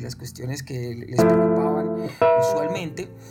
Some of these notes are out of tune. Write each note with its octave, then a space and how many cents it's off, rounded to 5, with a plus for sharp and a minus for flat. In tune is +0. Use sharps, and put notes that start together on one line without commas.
F3 +0 A3 +0 E4 +25
B4 -40 E5 +0